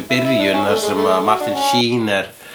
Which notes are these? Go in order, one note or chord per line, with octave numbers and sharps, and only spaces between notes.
E4
E4
D4
C#4
A3
G#3
A3
F#4
D4
C#4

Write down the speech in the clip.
í byrjun þar sem að Martin Sheen er